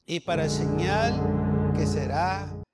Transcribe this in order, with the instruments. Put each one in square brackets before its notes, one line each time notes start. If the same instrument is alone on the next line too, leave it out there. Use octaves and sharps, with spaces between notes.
[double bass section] A#1 F#2 D3 G#3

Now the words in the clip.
y para señal que será